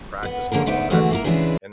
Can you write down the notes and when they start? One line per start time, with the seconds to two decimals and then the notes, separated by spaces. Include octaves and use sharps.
0.23 B3 B4
0.52 F#2 D3 A#3 G#4 A#4
0.66 D2 G#2 B3 D#4 D5 E5
0.90 D3 E3 G#3 A3 E4 F#4
1.11 A#3 E4 A#4
1.24 C#3 E3 G#3 D4 G#4 B4